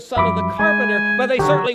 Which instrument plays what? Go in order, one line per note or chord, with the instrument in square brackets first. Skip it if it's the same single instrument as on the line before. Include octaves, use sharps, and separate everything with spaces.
[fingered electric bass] F#2 F3 G3 [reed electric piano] E5 B5 D6
[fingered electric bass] G#3 [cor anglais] G#5
[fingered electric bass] D3 D#3 [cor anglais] F#3 [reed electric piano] G4